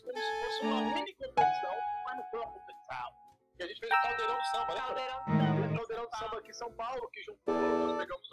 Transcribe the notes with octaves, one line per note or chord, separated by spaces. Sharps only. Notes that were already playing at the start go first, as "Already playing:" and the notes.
A4 G#5
A3 D4 D5 G#5 A#5
F#5 G#5
G5 A#5 E6
A2 D#3 G#3
E2 A4 D5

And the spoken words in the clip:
como se fosse uma mini competição, mas não foi uma competição. E a gente fez o Caldeirão do Samba, lembra? Caldeirão do Samba. Fez o Caldeirão do Samba aqui em São Paulo, que juntou, nós pegamos